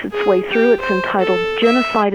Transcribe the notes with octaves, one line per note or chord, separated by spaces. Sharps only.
G#4
G4
C5
A4
E5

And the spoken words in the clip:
its way through. It's entitled Genocide